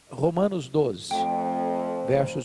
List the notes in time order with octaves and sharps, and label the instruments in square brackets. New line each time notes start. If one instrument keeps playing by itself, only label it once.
[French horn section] F2 [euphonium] A3 [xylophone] G5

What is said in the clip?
Romanos 12, versos